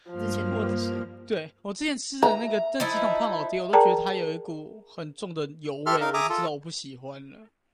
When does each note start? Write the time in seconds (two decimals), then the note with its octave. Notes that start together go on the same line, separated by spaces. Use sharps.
0.11 G2 F3 A#3 F6
2.22 E5 A#5
2.80 F3 D#4 E4
3.73 G#4 A#4 D5 G5 A5 A#5
5.86 G4 A4 E5 C6 F6
6.01 D#4 A#4 F5
6.14 G#4 E5 A#5 D6 D#6
6.29 F4 A4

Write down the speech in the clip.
之前的东西。对我之前吃的那个那几桶胖老爹，我都觉得它有一股很重的油味，我就知道我不喜欢了，